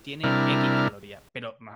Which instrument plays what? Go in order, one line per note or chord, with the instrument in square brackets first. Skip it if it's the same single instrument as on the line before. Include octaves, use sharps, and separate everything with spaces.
[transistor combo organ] C3 G3 D4 E4 A#4 F6